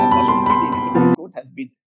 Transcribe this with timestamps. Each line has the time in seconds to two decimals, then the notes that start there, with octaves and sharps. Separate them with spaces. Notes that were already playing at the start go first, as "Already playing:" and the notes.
Already playing: B2 G3 C4 G5 A5 B5
0.11 B5
0.28 C6
0.46 B5
0.50 C6
0.72 B5
0.95 C3 F3 B3